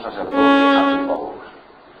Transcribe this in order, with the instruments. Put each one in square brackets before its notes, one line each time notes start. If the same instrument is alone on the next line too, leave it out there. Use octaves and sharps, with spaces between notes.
[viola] C#4